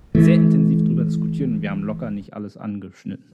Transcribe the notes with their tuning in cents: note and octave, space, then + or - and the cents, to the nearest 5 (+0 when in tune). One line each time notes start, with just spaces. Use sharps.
E3 -15 G#3 +45